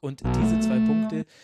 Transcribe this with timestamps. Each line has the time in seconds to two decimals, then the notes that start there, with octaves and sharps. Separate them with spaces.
0.24 B1
0.42 A3